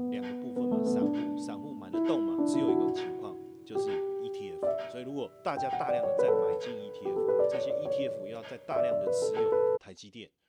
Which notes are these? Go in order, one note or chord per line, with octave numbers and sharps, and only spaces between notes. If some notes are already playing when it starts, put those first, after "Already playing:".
Already playing: B3
B3
A3
B3
D4
E4
D4
E4
F#4
G4
D5
E5
G5
F#5
D5
C#5
B4
A4
B4
G4
A4
B4
D5
C#5
D5
C#5
E5
D5
D5
B4
A4
A4
B4